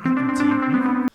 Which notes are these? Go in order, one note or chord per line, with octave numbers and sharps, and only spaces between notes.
C4
D4
C4
D4
C4
C4
B3
B3